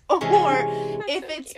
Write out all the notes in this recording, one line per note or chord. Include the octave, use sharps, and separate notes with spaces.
C3 E3 G#3 C#4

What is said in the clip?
Or if so it's cute.